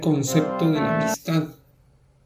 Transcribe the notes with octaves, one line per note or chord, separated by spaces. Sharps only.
C3 G3 C4 F4 C5
A#2 F3 A3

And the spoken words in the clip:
concepto de la amistad.